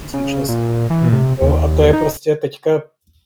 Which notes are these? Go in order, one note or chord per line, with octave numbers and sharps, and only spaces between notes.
C#3
A#2
E3
C3
D#2
D#4